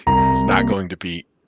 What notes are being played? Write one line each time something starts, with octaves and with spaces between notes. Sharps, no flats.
C2 A#5
A#3